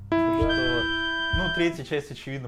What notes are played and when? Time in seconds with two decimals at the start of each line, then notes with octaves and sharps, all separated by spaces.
0.12 E4
0.49 G6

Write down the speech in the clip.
Да. Что, ну, третья часть, очевидно,